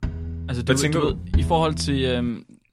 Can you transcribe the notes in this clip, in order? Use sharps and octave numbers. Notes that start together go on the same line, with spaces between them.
E2
F2
E2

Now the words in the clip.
Altså, du, Hvad tænker du? du? Ved, I forhold til, øhm,